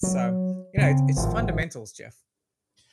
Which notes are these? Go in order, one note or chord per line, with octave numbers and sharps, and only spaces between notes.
F#3
C#3 C4
G#1 A2 F3